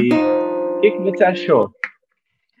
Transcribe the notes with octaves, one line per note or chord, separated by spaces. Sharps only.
G2 F3 D#4